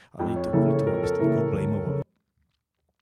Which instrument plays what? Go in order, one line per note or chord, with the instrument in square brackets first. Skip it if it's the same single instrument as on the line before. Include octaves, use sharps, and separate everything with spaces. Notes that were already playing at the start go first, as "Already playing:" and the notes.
[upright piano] F2 [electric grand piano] G5
[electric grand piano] C#5
[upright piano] C#3 E3 A#3 E4 [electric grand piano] A4
[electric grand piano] C#5
[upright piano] F2 [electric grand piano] A#4
[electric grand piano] A4
[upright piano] C#3 E3 A#3 E4 [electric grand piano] A#4
[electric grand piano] A#4
[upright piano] D2
C#3